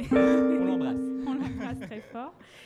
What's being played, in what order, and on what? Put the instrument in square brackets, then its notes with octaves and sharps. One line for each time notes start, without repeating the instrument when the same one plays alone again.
[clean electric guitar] C4 A4 A#4 D5